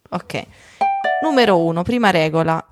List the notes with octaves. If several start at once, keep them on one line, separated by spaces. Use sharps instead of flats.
G5
D5 E5 F#5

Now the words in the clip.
Ok. Numero uno, prima regola.